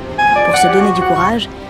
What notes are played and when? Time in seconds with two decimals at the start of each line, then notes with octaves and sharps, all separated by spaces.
0.18 G#5
0.35 D5
0.53 F#5
0.69 G4
0.80 F#4
1.01 F#5
1.16 C#6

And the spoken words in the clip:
Pour se donner du courage,